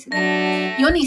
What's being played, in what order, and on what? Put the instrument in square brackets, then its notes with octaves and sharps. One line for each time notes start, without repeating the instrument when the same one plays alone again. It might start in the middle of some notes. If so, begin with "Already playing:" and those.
[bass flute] F#3 [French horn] A3 [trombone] D4 [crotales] A#6